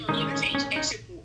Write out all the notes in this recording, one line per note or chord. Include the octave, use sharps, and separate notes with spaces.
D#3 G#3 C#4 D#4
C#4
C#4
D#4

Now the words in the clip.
meu nível, gente, é tipo